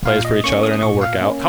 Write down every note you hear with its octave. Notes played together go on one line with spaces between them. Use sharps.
A#2 F5
D#5
A#3 C#4 C#6
D#6
A#2 C#6
F5
A#3 C#4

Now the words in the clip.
plays for each other, and it'll work out. How